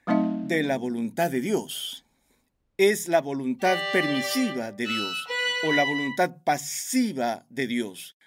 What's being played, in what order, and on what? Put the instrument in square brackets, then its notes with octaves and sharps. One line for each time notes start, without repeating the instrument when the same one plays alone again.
[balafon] F#3 A3 C4 D#4 D#5 E5
[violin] G4 D5
E6 F#6
B4 F#6
B5